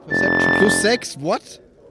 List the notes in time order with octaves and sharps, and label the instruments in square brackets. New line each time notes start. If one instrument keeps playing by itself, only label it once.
[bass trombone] F1 [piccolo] A6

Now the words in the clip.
Perception plus 6, what?